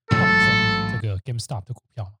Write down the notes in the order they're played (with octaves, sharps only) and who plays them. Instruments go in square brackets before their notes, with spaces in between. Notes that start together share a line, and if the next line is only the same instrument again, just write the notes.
[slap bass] A1 G#2 F#3 [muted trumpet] A4